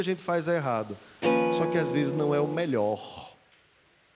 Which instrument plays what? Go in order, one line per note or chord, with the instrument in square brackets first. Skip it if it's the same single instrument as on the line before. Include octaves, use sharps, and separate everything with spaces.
[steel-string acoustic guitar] D#2 F3 C#4 B4 G#5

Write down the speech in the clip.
a gente faz é errado. Só que às vezes não é o melhor.